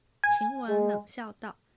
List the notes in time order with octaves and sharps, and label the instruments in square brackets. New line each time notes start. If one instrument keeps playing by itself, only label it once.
[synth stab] G#5
[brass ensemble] G#3